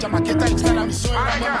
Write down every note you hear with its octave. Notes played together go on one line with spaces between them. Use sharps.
E2 E4
D#4
E4
E2
E4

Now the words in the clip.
Jamaketa extrait la mission et la même.